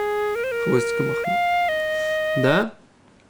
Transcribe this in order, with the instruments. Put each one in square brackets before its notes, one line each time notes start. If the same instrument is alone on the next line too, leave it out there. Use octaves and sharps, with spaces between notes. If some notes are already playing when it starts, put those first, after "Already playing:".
Already playing: [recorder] G#4
A#4
C5
A#4
F5
D#5